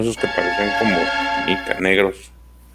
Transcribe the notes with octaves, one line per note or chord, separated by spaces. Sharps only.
C#4 F5 A5 F6 G#6 C#7